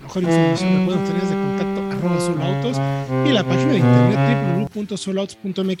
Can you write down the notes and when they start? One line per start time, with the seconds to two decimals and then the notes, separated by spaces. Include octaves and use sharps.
0.25 E3
0.60 F#3
0.96 G3
2.02 F3
2.38 C#3
2.74 C#3
3.10 C3
3.44 C3
3.81 B2
4.16 C#3